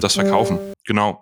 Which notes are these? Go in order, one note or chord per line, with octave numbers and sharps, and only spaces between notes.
G3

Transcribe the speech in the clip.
das Verkaufen. Genau.